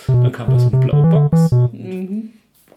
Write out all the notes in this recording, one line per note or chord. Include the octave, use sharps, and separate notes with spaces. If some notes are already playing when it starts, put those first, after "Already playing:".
C3
B2
C3
B2
C3
D3
E3
D3
E3
B2